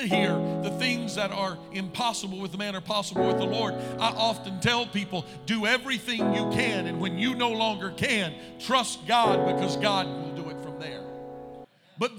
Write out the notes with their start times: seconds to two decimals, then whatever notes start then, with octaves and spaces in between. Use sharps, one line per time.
0.11 E3 G#3 C#4 F#4
3.16 B2 A3 C#4 F#4 A4
6.19 B2 G#3 B3 E4 G#4
9.23 C#3 F#3 B3 F#4 A4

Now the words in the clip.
here, the things that are impossible with man are possible with the Lord. I often tell people, do everything you can, and when you no longer can, trust God because God will do it from there. But